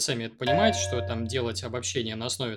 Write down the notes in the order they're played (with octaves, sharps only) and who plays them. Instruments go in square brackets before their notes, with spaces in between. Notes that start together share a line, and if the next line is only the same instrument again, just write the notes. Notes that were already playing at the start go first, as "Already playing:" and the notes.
[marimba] F#2 D5 F5 G#6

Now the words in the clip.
сами это понимаете, что там делать обобщение на основе